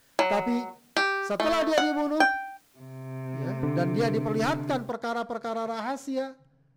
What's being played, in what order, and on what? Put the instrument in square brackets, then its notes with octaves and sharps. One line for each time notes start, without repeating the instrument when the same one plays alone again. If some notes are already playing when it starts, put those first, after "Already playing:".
[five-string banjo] F#3
G4
A3
F#5
G5
[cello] C3
[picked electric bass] D3